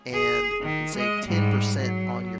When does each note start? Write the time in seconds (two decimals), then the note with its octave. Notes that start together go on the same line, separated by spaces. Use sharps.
0.13 G#4
0.62 D#3
0.95 G#3 D#5
1.26 G#2 G3
1.78 F#3